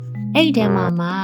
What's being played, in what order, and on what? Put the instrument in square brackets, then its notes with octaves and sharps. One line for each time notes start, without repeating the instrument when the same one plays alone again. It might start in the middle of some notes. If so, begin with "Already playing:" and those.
Already playing: [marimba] B2
G#3
C#4
[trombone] F#2 [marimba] B2